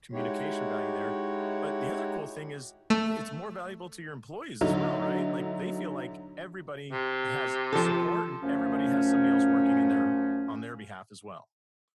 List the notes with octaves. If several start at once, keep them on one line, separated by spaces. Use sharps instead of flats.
G#3 D#4 E4 F#4 G4 C#5
A3
D3 F#3 D#4 E4
C3
F3 A4
F#2 F3 A3 C#4